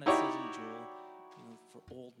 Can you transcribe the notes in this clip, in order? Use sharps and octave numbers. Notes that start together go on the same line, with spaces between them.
D#4 E4 F#4 G4 C#5 D5